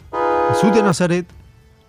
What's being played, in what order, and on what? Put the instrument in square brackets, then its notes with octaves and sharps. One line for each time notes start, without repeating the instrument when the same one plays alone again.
[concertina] D#4 F4 G#4 B4